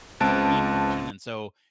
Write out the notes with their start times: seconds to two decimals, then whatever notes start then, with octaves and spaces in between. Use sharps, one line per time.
0.20 C#2 C4 A5 F#6 D7